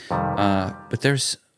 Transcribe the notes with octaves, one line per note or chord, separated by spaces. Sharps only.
F2 C3 D#3 G3
G3